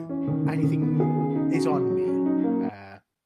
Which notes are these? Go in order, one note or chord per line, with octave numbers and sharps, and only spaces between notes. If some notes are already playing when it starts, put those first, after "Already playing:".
Already playing: E3
C#4
D#3
D#3
D#3
B3
G#4
C#3
D#4
F#4
F#3
F#3
C#4
D#4
A#3